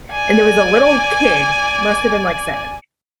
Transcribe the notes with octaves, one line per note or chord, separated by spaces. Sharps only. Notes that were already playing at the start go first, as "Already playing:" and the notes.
D5 G#5